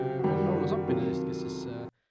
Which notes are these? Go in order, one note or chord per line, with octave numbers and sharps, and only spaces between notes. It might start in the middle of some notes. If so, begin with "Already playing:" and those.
Already playing: C#3 F#3 G4
F#4
F#2 D#3 G3 G4
F#4
F4
F#4
F#4
F2 C3 D#3 F#3 F4